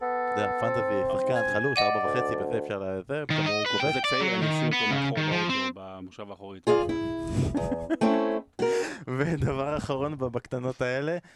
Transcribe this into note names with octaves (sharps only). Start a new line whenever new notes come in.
B3 A4
C4
G#5
D5 D#5 F#5 D#7
D2
D#3
D#5
B4
G5
D5
F#3
D#3
B3
C#3
D#3
F3
C4
F4 G#4 D5 F5
E4
E2
A3 C4 C#4 E4
F#4 A#4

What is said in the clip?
אתה יודע, פנטזי, שחקן, בוסטר. חלוץ, ארבע וחצי וזה, אפשר, ל- זה, פתאום הוא כובש. כזה צעיר, אני אשים אותו מאחור באוטו, במושב האחורי, את בוסטר. ודבר אחרון בקטנות האלה,